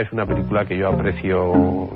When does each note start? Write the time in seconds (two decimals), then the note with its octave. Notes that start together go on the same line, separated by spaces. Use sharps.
0.27 B1 B2 F#3
0.90 D#2 C#3 F3
1.53 F2 C#3 G#3 C#4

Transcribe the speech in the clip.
es una película que yo aprecio